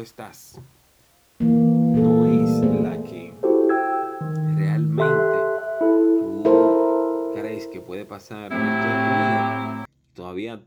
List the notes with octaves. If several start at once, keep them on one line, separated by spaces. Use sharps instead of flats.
E3 A#3
A#2 A#3 A4
G3 A3
A3 B3 G#4 C5
E4 F#4 G4 A4 C5
G5 E6 G#6
D#3
G4 A4 E5 C6 F#6
E5
E4 A4
E4 A4 A#4 C5
A2 F#3 A3 C4 E4 G4